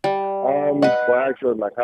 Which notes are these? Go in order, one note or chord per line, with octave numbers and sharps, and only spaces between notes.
G3
B4 D#5 F#5